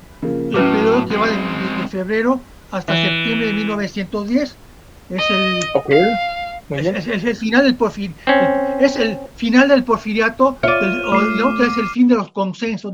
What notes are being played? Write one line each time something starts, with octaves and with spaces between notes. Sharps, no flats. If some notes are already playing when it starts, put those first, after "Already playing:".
C#3 F3 A#3
A2 F#3 C#4 B4 D6
G#3 C4
E3
D#5
F5
C4 C#4
F4 C#5 D5 E5 F6 D#7
A3 D6 C7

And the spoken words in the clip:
el periodo que va de, febrero hasta septiembre de 1910. Es el, es, el final del porfir, es el final del porfiriato, del, o digamos que es el fin de los consensos